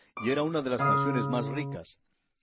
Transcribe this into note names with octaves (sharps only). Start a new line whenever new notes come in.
D6
C#3 F5 D#6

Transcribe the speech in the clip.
y era una de las naciones más ricas.